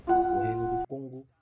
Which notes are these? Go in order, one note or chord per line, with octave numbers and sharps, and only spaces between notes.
F4 F#5